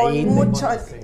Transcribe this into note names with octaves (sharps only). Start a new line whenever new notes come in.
B2 F#3 G#3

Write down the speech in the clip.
mucho,